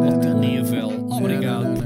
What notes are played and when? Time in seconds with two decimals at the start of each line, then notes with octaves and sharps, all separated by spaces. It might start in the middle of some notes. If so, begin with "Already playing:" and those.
Already playing: E3 B3 E4
0.33 A2
0.77 B3
1.21 G3
1.64 E4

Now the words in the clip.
não, ao teu nível. Obrigado não, por